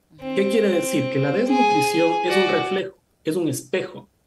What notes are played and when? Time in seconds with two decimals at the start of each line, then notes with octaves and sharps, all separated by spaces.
0.21 C4
1.48 G#4 G#5
2.28 F#4 D5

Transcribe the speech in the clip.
¿Qué quiere decir? Que la desnutrición es un reflejo, es un espejo